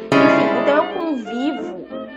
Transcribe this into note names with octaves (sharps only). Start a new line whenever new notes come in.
G3 G#3 C4 C#4 E4 G#4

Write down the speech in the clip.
Enfim, então eu convivo